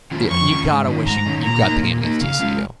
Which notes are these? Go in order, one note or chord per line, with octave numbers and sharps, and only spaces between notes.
D#3 C#4 F4
F2 C#6
D#3 C#4 F4
G#2
D#3 C#4
G#2 A#5
D#3 C#4
A#2 A#5
D#4
A#3
A#2
A#3 D#4
C#3 F5
G#3 C#4 F4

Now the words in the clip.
yeah, you gotta wish you you got the game against TCU.